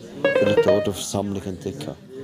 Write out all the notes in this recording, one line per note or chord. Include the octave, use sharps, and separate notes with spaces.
C#5
C5
C5
A#4
D#5